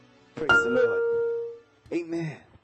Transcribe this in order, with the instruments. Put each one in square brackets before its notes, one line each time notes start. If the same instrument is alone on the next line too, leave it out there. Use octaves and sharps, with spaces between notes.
[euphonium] A#4 [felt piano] F6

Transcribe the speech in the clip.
Praise the Lord. Amen.